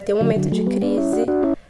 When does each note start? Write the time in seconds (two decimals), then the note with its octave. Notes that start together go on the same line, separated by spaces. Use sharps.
0.21 D3 F#3
0.36 D3 F#3
0.52 F#3 A3
0.67 G3 B3
0.82 B3 D4
0.97 C#4 E4
1.12 D4 F#4
1.28 D4 F#4
1.43 C#4 E4